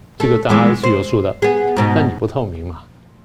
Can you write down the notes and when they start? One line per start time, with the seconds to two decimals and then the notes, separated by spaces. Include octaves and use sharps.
0.20 A3 A4
0.49 E3 G#3 B3
0.83 C5
1.42 B3 G#4
1.76 G#2 B2 B3